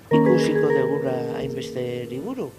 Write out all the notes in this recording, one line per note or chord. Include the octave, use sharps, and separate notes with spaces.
D#3 A#3 C#4 A#4
G#4 B4
A#4
G#4
A#4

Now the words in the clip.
ikusiko degula hainbeste liburu.